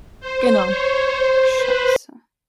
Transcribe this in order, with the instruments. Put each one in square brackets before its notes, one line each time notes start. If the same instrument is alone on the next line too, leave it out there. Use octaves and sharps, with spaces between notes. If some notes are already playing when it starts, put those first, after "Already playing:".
[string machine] C5
C#5
C5
B4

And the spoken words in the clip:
genau. Scheiße.